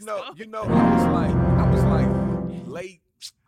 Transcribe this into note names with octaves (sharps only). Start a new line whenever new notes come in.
F1 D#3 F#3 A#3 C4
B1 F2 C3 E3 G3